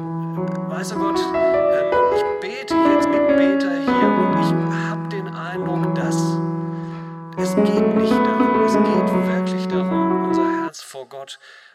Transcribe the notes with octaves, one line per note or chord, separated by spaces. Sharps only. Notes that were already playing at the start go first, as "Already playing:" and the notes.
Already playing: E3
F#3
E4
F#4
E5
D5
B4
G#4
E4
D4
D4
D4
C#4
B3
G#3
F#3
E3
F#3
E3
F#3
E3
F#3
G#3
A3
A3
B3
B3
A3
G#3
F#3
F#3
F#3
E4
F#4
E4